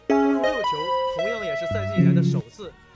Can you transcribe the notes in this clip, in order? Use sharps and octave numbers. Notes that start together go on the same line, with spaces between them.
C#4 G#4 E5 G#5
C5 D#5
B5
E5
G2
C#3 F3 F#3